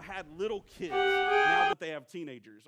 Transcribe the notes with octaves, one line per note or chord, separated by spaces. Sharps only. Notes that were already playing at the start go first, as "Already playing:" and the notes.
G4 F#5
G#4 G5